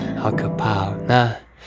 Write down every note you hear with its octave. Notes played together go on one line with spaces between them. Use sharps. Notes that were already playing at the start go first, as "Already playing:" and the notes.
Already playing: A1 A2 E3 G3 C4
G1 G2 E3 G3